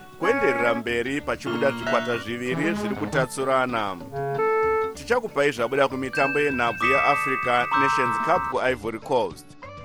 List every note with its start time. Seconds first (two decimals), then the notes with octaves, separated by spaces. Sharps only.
0.20 C#4
1.46 A#2 A#3 C#6 F6 G7
1.87 E5 F#6 A#6 F7
2.52 E3
2.63 G#3
2.96 G#2
3.13 D#3
4.09 C#3
4.38 A4
6.13 G6 E7
6.81 D6 D#6 B6 C#7 E7
7.71 A#5 C6 D6 E6 G6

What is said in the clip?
kuenderera mberi pachibuda zvikwata zviviri zviri kutatsurana tichakupai zvabuda kumitambo yenhabvu yeafrica nations cup kuivory coast.